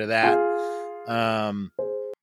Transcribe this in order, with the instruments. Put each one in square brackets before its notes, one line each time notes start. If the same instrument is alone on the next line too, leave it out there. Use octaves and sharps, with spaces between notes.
[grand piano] F4 G#4
G#4 C5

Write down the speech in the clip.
of that. Um,